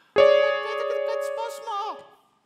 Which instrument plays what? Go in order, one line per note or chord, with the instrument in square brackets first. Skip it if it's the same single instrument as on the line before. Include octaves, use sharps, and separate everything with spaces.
[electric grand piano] G#4 C#5 D5